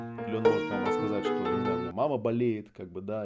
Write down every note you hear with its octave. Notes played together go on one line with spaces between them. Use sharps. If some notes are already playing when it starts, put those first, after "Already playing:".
Already playing: A#2
A#3
D#3 A#4
B3
A4
D#3
B3 G#4
A4
B2
A4